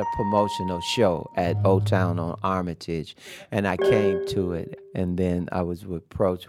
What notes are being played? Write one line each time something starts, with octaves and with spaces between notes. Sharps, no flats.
A#5
G#2
G4 D5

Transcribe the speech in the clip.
a promotional show at mm-hmm. Old Town on Armitage, and I came to it. And then I was approached